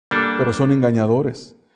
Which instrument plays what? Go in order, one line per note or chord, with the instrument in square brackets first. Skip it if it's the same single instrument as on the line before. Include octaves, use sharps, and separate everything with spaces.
[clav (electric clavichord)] G3 A#3 D4 A4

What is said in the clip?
pero son engañadores.